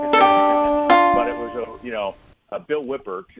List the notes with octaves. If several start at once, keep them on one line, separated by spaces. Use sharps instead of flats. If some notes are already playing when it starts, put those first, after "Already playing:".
Already playing: D4
A4
G4
F4